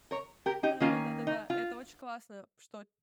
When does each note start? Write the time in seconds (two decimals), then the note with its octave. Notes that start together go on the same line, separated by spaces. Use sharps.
0.11 A#4 C#5
0.46 G4 A#4
0.63 D#4 G4
0.80 D#3 A#3 C#4 F4
1.27 D#4
1.50 F4